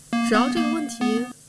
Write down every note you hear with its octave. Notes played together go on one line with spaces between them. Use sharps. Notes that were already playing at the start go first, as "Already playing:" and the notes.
A#3
B3
A#3
B3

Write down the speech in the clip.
只要这个问题，